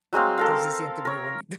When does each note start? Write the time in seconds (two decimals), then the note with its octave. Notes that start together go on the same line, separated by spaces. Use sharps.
0.13 F#3 G#3 C4 F5
0.38 A4 A#4 F5
1.05 A#4 C#5